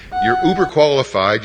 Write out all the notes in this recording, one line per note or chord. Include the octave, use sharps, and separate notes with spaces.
F#5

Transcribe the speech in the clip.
you're uber qualified,